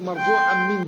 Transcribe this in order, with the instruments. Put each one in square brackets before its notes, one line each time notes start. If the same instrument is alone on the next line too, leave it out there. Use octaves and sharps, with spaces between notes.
[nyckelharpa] G5 C6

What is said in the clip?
مرفوعا من